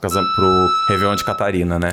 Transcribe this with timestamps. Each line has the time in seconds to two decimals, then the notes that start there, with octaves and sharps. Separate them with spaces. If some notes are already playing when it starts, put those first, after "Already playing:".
0.12 E6